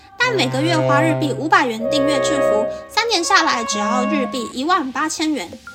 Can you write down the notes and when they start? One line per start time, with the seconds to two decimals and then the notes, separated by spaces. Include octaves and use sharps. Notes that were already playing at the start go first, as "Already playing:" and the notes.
0.22 C3
1.81 C2 C#5 D#5
3.21 C#5
3.72 G#3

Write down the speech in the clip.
但每个月花日币五百元订阅制服，三年下来只要日币一万八千元。